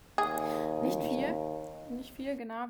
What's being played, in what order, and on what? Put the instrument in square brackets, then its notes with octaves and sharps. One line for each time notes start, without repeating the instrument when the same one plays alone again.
[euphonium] D#2 [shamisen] G#4